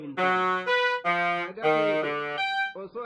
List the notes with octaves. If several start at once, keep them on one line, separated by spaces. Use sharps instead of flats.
F#3
B4
F3
D#3
D3
G5